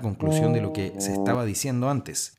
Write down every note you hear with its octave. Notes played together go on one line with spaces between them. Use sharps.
D#3
G2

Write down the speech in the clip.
conclusión de lo que se estaba diciendo antes.